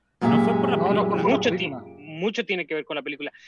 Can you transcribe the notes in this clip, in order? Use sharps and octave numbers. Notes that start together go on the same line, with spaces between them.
F#2 A#2 G#3 G4 E5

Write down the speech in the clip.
No fue por la No, no, película. por- Mucho, película. mucho tiene que ver con la película.